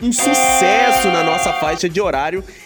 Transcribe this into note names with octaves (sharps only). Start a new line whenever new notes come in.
C4 F#4 F5 G5 D#6